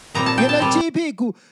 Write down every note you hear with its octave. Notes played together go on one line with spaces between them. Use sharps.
A#2 G3 C4 A#5
A5
G5
A5
A#2 G3 C4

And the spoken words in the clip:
原来鸡屁股